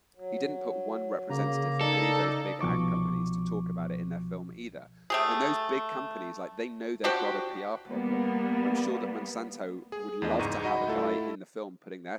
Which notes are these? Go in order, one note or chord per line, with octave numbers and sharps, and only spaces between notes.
F#3
C#3 A#3 A#5
D#4 A4 D5 D#5
C2 B2 F3 C#6 D6
A3 G4 G#4
C4 D4 F#4 G4
G3 A#3 B3
G#4
E2 F3 D4 D#5
C#2 G#2 A#5 C#6 D#7
D#4 F#4 D#5 F#5 B5
A3 E4 F4 A4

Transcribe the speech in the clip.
He didn't put one representative from any of those big ag companies to talk about it in their film either. And those big companies, like, they know they've got a PR problem. I'm sure that Monsanto would love to have a guy in the film putting their